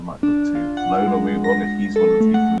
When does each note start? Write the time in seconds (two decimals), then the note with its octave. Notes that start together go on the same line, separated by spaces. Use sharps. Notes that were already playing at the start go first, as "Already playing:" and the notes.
0.23 D4
0.55 F4
0.77 F#5
1.08 G#3
1.44 A#6
1.96 A4
2.21 A3
2.34 F#5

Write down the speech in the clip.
might look to loan or move on if he's one of the people who